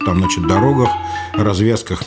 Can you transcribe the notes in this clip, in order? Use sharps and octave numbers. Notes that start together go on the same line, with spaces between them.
D4
B5
E4
F2
G#5
A6
D#4